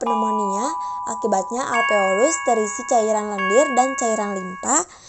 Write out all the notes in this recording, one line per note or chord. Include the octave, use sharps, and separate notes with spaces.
G#5 B5 D6
C#6 G#6 C#7 F7
C#6 G#6 C#7 F7